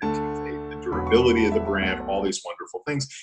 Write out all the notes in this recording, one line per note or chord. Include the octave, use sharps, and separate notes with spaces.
D2 D3 A3 A5
E1 E2 D3 F#3 B5
C#6
B5
A5
E5
E5
B1 B2 A3 F#5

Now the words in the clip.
It conveyed the durability of the brand. All these wonderful things.